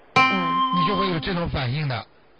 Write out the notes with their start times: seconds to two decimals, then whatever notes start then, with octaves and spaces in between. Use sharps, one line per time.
0.16 C4 C6